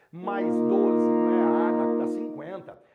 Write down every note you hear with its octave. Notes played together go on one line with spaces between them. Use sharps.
A#3 D#4 F4